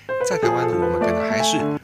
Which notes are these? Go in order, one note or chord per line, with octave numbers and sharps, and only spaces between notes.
C5
B4
A4
F3 G#4
A4
F3
B4
A3 D5
E5
A3
G#5
D3